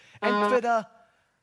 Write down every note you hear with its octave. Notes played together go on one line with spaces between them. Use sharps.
G#3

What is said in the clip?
entweder